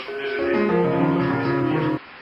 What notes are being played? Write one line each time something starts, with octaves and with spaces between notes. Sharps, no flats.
G#4
G#4
C#4 F4
G#3 A#3
F3 A#4
C#3 D#5
F3
D#3 C#4
F3
C#3 F4
A#2 C#4
C#3 F4
C#3 D#4
D#3
D#4
C#3